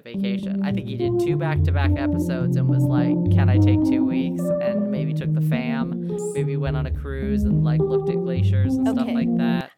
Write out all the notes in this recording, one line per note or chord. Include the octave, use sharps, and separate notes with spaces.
G3
G3
A#2
F4
D3
F2
D4
F3
C3
D4
F3
G2
D#4
C4
F3
D5
G#3
D#3
D#3
A#3
F3
G#4
D3
D2
D2
G#3
D#3
G4
F3
G2
C4
A#3
F3